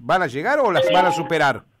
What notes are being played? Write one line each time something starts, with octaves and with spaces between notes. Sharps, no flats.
C5
D#5
A5
G#5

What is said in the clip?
¿Van a llegar o las van a superar?